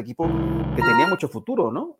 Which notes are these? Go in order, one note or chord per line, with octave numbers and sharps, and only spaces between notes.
C2 D#3 E4
F4 A#5 F6